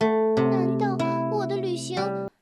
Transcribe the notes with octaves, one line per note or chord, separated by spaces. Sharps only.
A3
C3
E4
G3